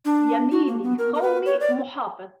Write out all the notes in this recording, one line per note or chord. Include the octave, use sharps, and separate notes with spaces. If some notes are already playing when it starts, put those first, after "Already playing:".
D4
F#4
A#3
B3
A#4
A#4
B4
C#5
D5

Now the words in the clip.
يميني قومي محافظ